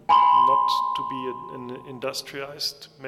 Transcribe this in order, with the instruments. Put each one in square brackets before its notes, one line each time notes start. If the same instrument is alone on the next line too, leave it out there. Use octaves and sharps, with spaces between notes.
[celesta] G#5 B5 C6